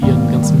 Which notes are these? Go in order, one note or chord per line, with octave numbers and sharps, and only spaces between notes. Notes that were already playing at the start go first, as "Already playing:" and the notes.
G#2 D#3 G3 A#3
D#3 G3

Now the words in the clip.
ihren ganzen